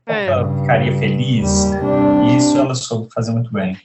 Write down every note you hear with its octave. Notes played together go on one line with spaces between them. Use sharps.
G2 C#3
D#2 G3
C3 D4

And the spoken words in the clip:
Como é. ela ficaria feliz? E isso ela soube fazer muito bem.